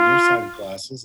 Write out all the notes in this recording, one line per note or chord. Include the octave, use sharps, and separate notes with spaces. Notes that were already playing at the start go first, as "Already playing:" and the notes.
Already playing: F4